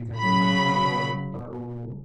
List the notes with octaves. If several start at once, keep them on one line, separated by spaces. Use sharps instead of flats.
C#3 F#3 B5